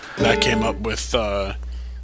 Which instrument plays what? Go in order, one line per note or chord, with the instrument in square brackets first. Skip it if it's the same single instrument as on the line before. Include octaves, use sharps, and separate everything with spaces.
[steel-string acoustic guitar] G3 A3 B3 D4 G#4 A4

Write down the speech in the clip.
that came up with uh,